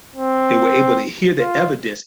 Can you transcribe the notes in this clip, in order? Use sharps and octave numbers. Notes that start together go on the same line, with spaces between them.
C4
F4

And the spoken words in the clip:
They were able to hear the evidence.